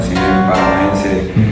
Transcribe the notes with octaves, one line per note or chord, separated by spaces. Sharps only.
F4 F#4 B4 C#5
A#4 C5 D5 A5 C6